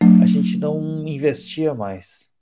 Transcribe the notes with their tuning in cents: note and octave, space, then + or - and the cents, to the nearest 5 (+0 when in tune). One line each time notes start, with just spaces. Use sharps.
F#3 -10 A3 +30 D4 +0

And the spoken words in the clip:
a gente não investia mais